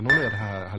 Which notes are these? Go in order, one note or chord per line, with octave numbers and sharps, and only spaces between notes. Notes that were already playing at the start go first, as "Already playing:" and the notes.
A6